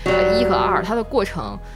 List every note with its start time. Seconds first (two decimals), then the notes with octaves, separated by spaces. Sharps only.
0.06 F#3 G3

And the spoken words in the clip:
呃一和二，它的过程。